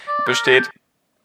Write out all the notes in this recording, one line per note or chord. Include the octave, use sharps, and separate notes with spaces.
D5
A#4
A4
G4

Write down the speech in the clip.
besteht.